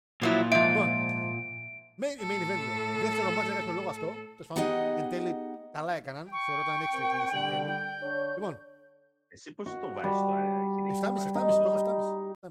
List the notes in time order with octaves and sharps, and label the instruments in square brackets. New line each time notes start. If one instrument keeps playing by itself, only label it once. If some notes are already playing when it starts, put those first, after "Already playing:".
[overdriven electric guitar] A#2 [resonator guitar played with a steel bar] F3 F#3 E4
[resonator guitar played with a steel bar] G#2 F3 [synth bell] E5 [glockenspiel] D7
[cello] A2 A4
[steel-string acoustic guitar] B3 D#4 G4 G#4 D#5 F#5
[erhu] G5 [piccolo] C#6
[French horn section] C4 A#4
[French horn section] D3 G3 [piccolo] F#7
[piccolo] G6
[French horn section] D3 D4 C#5
[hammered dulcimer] F#4
G3
D#4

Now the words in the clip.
Λοιπόν, main, main event λέω. Δεύτερο μάτσα για κάποιο λόγο αυτό. Τέλος πάντων, εν τέλει καλά έκαναν. Θεωρώ ότι ήταν έξυπνη κίνηση εν τέλει. Λοιπόν, Εσύ πώς το βάζεις το ε, γυναικείο 7,5, 7,5, παρελθόντος, το έχω 7,5.